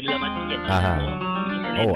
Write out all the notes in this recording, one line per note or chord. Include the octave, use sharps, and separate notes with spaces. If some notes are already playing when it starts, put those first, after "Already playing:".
C4
G#3
F3
D4
A3
A3
D3
F#3
F#3
G3
D4
A#3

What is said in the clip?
dalam hati kan. Aha. apa ni kan. Oh.